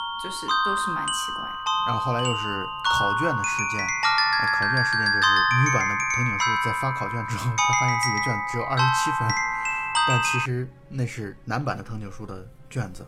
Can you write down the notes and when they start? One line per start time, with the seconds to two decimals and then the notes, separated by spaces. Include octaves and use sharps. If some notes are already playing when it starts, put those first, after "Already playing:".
Already playing: A#5 C#6 F6 G7
0.48 C6 D#6 G6
1.08 F#7
1.66 A5 C6 D#6
2.19 F#7
2.25 F7
2.85 A#5 C#6 F#6
3.44 D#7
3.59 D7
3.79 B6
3.89 C7
4.03 A5 D6 F6 A#6
4.18 A6
4.33 G#6
4.48 G#6
4.62 G6
4.77 G#6
4.93 G6
5.06 G#6
5.22 C6 D#6 G6 A6
5.36 A6
5.51 D7
5.66 C#7
5.81 C7
6.00 D7
6.10 C#7
6.40 B5 E6 G6 C7
7.58 G#5 B5 D#6 C#7
7.73 C7
7.88 B6
8.03 B6
8.17 B6
8.77 A5 C6 E6 G6
9.30 B6
9.37 C7
9.65 E7
9.95 A#5 D#6 G6 F#7
10.10 E7
10.25 D#7